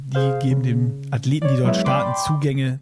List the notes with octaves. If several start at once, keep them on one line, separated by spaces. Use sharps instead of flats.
G#4 C5 F5
C#3
C#5 D5
F#3 G#3 B3 E4 C#5 E5
D5 G5 B5 C6 D6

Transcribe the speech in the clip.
die geben den Athleten, die dort starten, Zugänge